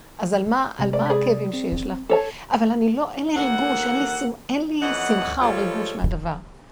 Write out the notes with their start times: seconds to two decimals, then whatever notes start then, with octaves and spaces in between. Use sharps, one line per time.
0.79 C3 G#3
0.93 D5
1.10 G#4 D5 B5
1.53 C4
2.09 A4 C#5 A5
3.36 D#2 A#3 A4 F#5
4.82 F2 E3 C#4 D#5 F#5
5.41 F3 G3 G#3 F4 A4 C#5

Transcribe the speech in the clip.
אז על מה, על מה הכאבים שיש לך? אבל אני לא, אין לי ריגוש, אין לי, אין לי שמחה או ריגוש מהדבר.